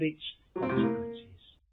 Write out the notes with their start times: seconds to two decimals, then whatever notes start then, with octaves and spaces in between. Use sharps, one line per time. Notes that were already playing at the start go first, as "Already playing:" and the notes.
0.56 F#3
0.62 C4
0.69 C3
0.76 A2
0.83 A#3